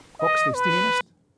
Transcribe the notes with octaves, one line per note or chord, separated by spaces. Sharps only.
D#5
B4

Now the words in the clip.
kaksteist inimest